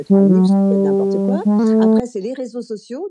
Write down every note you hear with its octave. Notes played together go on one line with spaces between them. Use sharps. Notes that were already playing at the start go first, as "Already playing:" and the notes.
G3
F#3
G3
G#3
A#3
A3